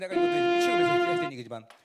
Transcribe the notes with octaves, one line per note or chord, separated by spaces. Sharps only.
F4